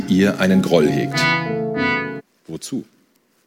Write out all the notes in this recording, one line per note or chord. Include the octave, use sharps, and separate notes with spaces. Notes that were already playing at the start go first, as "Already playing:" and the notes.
Already playing: C#3
C#4
C#4
C#3
E3 B3
A3
F#2 B3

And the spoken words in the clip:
ihr einen Groll hegt. Wozu?